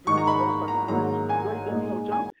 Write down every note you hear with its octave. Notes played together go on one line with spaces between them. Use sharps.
G#2 D#3 G#3 D#4 C#6
A#5
B5
A#5
G#2 D#3 F#3 A#3 A#5
G#5
A#2 G#3 D#4
G#5